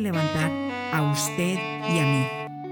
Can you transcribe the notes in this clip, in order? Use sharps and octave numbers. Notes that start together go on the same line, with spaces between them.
D#4
C#4
B3
G#3
A3
A3
A3